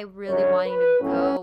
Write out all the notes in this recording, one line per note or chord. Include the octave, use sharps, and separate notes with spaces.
F#2 D3 F#3 C#5
B4
A2 F#3 B3 C#4